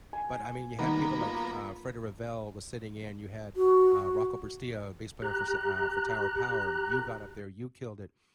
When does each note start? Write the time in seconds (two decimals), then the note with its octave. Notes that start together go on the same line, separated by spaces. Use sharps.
0.13 G#5
0.79 D#3 G3 A#3 B3 F#5
1.21 F4
3.56 F#4
5.22 G4 A#5 F#6